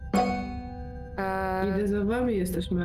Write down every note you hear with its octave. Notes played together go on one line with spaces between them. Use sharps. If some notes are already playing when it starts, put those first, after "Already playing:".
G3 B3 F#5 C#6 D#7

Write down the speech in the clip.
Eee, Idę za wami, jesteśmy